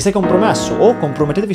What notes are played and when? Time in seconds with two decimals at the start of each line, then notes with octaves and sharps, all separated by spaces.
0.23 A2 F#3 B3 D#4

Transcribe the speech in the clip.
sei compromesso o compromettetevi